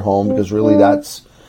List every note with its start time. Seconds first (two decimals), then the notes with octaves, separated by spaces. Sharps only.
0.25 C4
0.62 D4